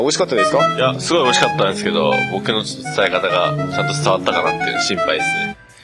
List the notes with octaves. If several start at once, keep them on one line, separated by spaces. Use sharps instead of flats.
E3
A3
D4 D#5
E3
E5
A3
C3
F#3
F#3
F#3 G#5
D#3
D#3
G#3
G#3
C3
C3 G5
G#3
C3
D#3
C4
D#3 F#5
C4 F5
G3 E5
D#3 D#5
D3 D#5
F#2 E5
D3 F5
D3
F3
F#2
A3 F#5
E3 G#5
C#4 F#5
E4 F5
A3
E5
C#4
E3 G5
G#3